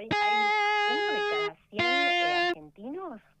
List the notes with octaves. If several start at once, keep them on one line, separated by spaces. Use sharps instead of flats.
G#4
F4